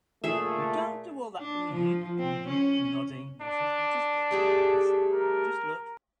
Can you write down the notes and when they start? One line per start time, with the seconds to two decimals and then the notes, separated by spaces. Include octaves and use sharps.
0.24 A#2 A3 G#4 E5
1.38 D4
1.72 F3
2.19 C4
2.48 C#4
3.42 D4
4.31 G3 A3 G#4
5.13 A#4